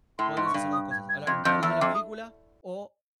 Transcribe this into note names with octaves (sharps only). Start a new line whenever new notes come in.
A2 C6
G#2
C#6
G2
D#6
G#6
G#6
F2 G#6
F2 G6
E2 E6
F2 D6
D#6